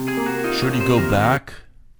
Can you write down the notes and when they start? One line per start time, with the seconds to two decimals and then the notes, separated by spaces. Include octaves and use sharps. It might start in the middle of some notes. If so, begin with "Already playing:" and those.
Already playing: C3
0.08 G#4
0.17 A#3
0.26 F#4
0.44 D#4 F4
0.62 C#4
0.71 C3
0.81 C5
0.98 D#2 A#4